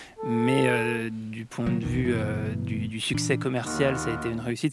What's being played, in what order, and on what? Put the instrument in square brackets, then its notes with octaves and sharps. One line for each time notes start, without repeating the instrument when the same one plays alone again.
[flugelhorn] A4
[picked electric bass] C3 D#3 F#3 A#3
A#1 E2 B2 D#3
G1 G2 B2 E3
A#2 E3 D4
[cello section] D#2 [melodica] F4 F#4 D#5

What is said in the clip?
Mais euh, du point de vue euh, du, succès commercial, ça a été une réussite.